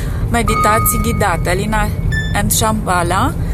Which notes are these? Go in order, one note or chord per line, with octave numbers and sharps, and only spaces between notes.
G1 D#6 C#7
A6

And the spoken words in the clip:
meditații ghidate, Lina and Shambhala